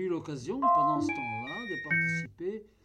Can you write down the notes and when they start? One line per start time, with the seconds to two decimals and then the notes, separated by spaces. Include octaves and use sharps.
0.62 E5 F5 C6
0.96 D4 E4
1.09 G#5 D7
1.47 A#6
1.91 E3 G6 A#6 C#7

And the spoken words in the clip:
eu l'occasion pendant ce temps-là de participer